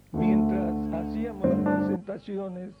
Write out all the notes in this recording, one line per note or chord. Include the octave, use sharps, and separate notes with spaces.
D2 D3 A3
G2 D3 A3 C4
D4